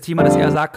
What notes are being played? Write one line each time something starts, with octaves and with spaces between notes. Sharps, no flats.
F2 D3 G3 D5 F5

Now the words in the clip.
Thema, dass er sagt,